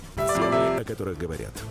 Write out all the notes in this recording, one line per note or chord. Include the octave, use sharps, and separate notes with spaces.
G3 E5
D5
F2
D5
C3 E5